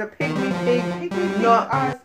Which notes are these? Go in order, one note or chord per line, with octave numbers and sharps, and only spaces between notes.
D#3
G3
F3
G3
C#3